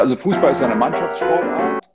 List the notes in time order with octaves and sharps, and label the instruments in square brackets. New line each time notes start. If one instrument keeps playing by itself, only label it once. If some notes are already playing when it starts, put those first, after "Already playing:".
[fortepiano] D#2 F3 G3 E5 F5
F2 G#3 A#3
G4 A#4 C#5 E5 F#5 C#6
F#3 F4 F#4 A4 B4
E2 G3 A#3 C4 D4
G3 A3 C#4 F#4